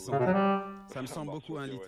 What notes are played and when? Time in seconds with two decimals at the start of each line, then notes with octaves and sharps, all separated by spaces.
0.12 C#3
0.19 B2
0.26 F#3
0.33 G3